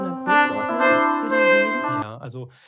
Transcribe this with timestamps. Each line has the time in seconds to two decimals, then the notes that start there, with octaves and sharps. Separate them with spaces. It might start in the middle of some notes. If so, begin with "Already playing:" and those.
Already playing: C4
0.27 D4
0.69 E4
0.79 D4 C5
1.31 C5
1.83 D4